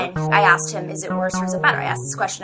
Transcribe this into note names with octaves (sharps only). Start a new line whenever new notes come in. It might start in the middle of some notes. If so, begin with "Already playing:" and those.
D#3
F#3
F#3
D#3
C#3
B2
C#3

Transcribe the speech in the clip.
and I asked him, "Is it worse or is it better?" I asked this question